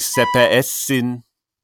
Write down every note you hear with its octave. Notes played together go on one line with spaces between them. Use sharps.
B5